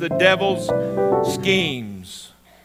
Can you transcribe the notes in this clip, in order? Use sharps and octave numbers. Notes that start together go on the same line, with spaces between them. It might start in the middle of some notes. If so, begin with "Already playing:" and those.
Already playing: D3
A1 C5 E5
F#3
A2
C2 B4 D5
G3
G4 B4
C3 F#4 A4
G1 F#4
G1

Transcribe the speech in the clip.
the devil's schemes.